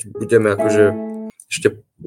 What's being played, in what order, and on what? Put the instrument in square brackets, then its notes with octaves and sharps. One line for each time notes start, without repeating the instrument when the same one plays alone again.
[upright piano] G#4
G#4
[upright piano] A3 [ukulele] E4 A4 E5 G#5